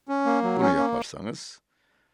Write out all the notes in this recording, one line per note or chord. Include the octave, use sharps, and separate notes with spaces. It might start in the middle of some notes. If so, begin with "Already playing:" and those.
C#4
A#3
F#3
C#4
A#3